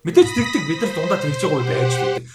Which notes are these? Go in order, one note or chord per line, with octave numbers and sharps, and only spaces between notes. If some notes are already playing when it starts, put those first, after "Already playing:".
B5 D#6 A#6 B6
C5
G4 C5 F#5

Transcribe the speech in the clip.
Мэдээж тэгдэг бид нар дундаа тэгж байгаа үе байж л байдаг.